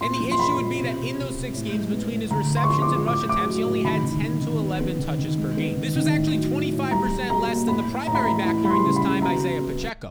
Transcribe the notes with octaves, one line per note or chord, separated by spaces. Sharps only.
A#2 C6
F3
C6
A#2 B5
A#2
C3
C3
C3
C3
A2
G#3
B3
A2
D3 A#5
D3
C6
C#6
F3 C6
D6
F3
A2 D6
A2 D6
F#3
A2
D#3 B5
D#3
D#3
D#3
B3
B3
D#3
D#3
G#3
B3
D#3
D#3
A2
F#3
A2
A2
G3 A#5
G3
B2 A#5
A#3
A2 B5
A2
A2 A#5
B5
A2 A#5
E3 B5
G3 B5
C6
C#3
B5
C#3
B2 A#5
B2
B3